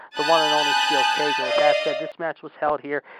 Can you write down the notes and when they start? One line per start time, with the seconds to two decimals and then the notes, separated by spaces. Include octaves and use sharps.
0.18 G#5 A5 B5 D#6 F#6 G6
1.41 D5 D#5 F5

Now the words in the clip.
the one and only steel cage. And with that said, this match was held here